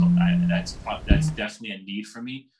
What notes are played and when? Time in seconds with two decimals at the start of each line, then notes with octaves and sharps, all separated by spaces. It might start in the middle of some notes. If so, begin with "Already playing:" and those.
Already playing: F3
1.11 D#3